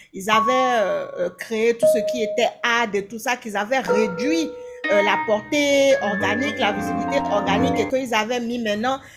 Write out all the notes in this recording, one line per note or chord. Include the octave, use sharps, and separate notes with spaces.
C#6
D#5
A#4 B4 A#5
D#4
C#5
A6
G2
C7
G5
F2
C4
A#5
D5
F2
G2
C7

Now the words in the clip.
ils avaient euh, créé tout ce qui était ad et tout ça, qu'ils avaient réduit la portée mhm, organique, la visibilité organique et qu'ils avaient mis maintenant